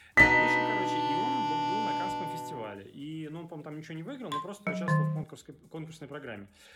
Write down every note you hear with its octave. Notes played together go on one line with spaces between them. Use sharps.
B2 D4 D#4 B6
C6
F#3
D#3